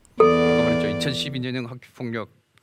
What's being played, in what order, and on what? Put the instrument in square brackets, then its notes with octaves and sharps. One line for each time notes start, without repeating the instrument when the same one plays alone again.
[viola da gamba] E2 D5 [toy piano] A4